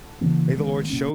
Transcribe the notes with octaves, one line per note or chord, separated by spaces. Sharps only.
C#3 E3 A#3
D#3 G#3 B3
B2 A#3 C#4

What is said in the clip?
May the Lord show